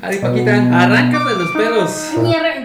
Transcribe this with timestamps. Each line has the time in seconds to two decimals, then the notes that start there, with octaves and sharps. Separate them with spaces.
0.22 B2
1.14 D6
1.55 D#4
2.16 A#2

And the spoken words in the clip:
Adi Paquita. Arráncate los pelos. Mierda,